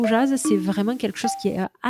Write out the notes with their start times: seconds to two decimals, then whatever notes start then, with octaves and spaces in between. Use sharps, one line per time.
0.04 E5
0.45 D#4
1.24 G5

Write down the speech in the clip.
c'est vraiment quelque chose qui